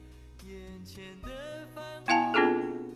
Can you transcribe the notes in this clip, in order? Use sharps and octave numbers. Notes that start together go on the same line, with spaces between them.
B3 E4 F5 G#5 A5
B3 C4 D4 F4 G#4 A4